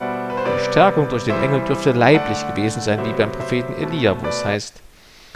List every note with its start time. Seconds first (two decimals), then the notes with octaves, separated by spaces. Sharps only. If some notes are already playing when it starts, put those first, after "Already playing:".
Already playing: B2 G3 B3 C5 D5 E5 F#5
0.30 B4
0.37 C5
0.45 C3 G3 B3 B4 D5
1.30 C3 E3 G3 C5 E5
2.14 D3 A3 D5 F#5
2.98 C3 F#3 B3 C5 E5
3.40 C5 E5
3.83 B2 A3
4.24 B4 D5